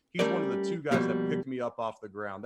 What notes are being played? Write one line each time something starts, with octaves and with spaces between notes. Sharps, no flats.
G3 A3 C#4 A#4 D5
B2 D#3 F3 G3 A#3